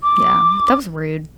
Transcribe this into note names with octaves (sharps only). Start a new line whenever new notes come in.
D6